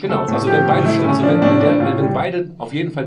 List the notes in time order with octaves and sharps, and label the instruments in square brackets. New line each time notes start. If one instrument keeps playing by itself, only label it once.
[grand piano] A3 A4
A2
F3 G4
A2
A3 E4
A2 C#4
F3 D4
A2 D4
A2 D4
A2 F4
G3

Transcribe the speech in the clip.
Genau, als also wenn beide also wenn in der, wenn, wenn beide auf jeden Fall